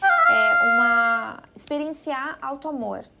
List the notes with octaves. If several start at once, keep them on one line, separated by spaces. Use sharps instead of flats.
G5
F5
E5
F5